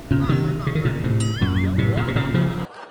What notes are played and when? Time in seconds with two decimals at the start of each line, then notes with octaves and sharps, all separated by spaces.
0.11 A#2 C#3
0.29 C3 D#3
0.67 C#3
0.75 D#3
0.85 A#2 C#3
1.04 A2 C3
1.41 F#2 A#2
1.78 A2 C3
1.97 A#2 C#3
2.08 C3
2.16 A#2 C#3
2.34 C#3 F3